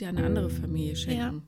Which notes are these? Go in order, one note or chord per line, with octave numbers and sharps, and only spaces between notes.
E2 G2 C3 E3 B3